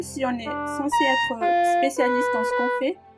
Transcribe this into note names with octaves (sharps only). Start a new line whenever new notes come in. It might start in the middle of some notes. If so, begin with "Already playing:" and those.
D4
A#5
F4
B4
B4